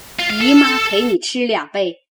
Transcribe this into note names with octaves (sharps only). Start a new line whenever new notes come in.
F4
F5
A4